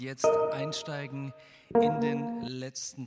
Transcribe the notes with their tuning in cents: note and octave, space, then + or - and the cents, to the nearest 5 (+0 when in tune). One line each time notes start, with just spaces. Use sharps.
A#4 -15 D#5 +5
A#3 +0 A#4 +0